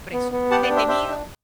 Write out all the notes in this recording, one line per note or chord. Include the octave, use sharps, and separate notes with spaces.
B3
B3
G4 F#5 A5
D5 F#5
D4
C5 E5
G4 C5 E5
D4